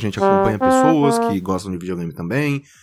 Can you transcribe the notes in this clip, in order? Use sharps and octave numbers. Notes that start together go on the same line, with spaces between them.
G3
C4
A#3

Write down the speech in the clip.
gente acompanha pessoas que gostam de videogame também,